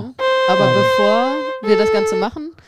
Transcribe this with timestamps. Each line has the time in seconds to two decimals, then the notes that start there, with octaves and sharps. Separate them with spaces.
0.21 C5
1.65 A4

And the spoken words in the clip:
ich. Ne? Aber, Aber- bevor wir das Ganze machen,